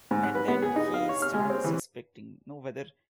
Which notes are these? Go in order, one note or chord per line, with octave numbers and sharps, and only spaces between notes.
G#2
F#6
B4
B3
G#4
D#4
F5
C#5
F6
G#3
C4
E3